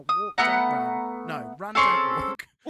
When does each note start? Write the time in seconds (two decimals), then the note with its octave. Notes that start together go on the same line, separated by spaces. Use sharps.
0.09 D#6
0.38 A3 B3 F#5 A#5
1.75 C4 C#4 G#4 A4